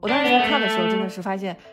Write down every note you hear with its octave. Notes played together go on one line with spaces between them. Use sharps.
D4
B3
A3